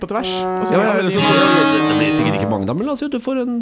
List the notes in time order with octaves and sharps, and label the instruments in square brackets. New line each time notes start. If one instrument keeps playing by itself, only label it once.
[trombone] F#3
[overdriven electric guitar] D#3 [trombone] C#4
[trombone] D3
G2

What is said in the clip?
på tvers. Ja, ja, de så, ja, det blir sikkert ikke mange, da, men la oss si at du får